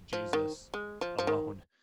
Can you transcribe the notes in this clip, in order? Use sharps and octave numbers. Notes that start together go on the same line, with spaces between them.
F3
D#3
G#3
F3
F3
D#3